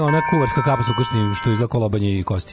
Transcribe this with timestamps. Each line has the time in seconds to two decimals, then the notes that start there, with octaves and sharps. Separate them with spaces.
0.08 A#5 C6 G6 A6 C#7
0.25 F#6 D7
0.56 E6
0.87 F#7
1.35 G6 C7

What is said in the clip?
ona kuvarska kapa sa ukrštenim što izgleda kao lobanje i kosti.